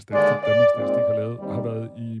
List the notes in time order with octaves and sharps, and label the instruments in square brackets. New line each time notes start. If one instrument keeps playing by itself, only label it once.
[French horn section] D#2 D3 G#3 D4 D5
D5
A#2 G#3 C4 D#4 D5
D#2 D#3 G3 C4 D#4 D5